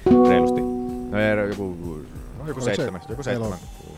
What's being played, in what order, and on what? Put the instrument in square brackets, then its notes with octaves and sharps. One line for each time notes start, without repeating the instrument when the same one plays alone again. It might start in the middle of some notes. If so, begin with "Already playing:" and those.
[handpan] B3 F#4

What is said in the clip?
Reilusti. No ei, joku, no, joku Oliko se seitsemän, joku seitsemän.